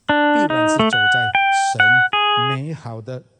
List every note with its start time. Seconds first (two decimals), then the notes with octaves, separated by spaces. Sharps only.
0.09 D4
0.50 D#4
0.79 A3
0.93 F#5
1.35 G5
1.80 F#5
2.13 G#4